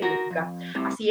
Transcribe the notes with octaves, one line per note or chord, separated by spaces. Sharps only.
F#4 A#4
F2
C2 A2 C3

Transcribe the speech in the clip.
nunca. Así